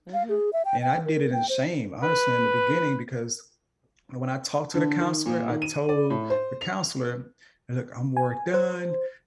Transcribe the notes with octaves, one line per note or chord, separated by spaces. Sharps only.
F5
G#4
E5
G5
G5
A#4
G5
C5
B4
D3
D#3
A#2
D#3
D#7
D5
A2
C5
F7
G#5
C5